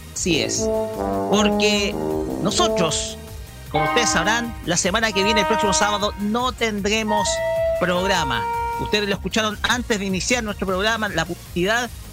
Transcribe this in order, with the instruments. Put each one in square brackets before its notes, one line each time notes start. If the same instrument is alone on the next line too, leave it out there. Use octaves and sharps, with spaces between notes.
[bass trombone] A1
A3
G2
G#3
D#2
C2
A3
[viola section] D#4 C6 [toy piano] G5
[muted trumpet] D#4
[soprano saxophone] A#5
E5
A#4